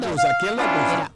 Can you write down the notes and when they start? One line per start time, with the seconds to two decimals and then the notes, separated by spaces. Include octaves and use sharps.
0.18 F5
0.57 B3 C#4 D4 E4 F4